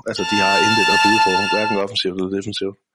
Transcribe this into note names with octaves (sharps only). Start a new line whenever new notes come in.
A5 F6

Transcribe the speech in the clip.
Altså, de har intet at byde på, hverken offensivt eller defensivt.